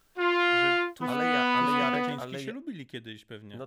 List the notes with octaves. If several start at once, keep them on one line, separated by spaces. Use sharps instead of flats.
F4
B3